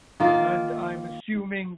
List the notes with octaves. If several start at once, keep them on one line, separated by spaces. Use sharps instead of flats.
D#3 A#3 F4 A#4